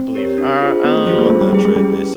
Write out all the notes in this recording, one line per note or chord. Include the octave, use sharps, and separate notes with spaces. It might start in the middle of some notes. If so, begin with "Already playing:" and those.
Already playing: C4
G4 A#4 C#5
D4
F4 G#4 C5
B3 D4
A3
F3 F4 G#4 C5
A#3
A3 C#4
G3
G3 E4 G#4 B4
G#3
G3 C#4